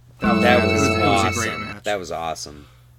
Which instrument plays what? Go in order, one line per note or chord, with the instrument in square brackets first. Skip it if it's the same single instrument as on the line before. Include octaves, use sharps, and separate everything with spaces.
[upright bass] F#2 [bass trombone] A2 [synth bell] G#3 [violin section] E6 C#7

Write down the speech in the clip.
that was That match. was, it was it awesome. was a great match That was awesome.